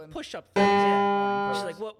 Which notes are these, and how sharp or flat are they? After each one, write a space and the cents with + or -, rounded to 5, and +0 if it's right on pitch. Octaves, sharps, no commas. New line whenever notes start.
G3 +40